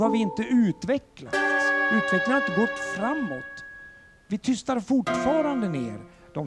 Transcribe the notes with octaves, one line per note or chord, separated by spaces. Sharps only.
C#4 A4 B4 A5 A#5
D4 G4 C#5 G5 G#6
F3 B3 E5 D#6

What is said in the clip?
har vi inte utvecklats. Utvecklingen har inte gått framåt. Vi tystar fortfarande ner de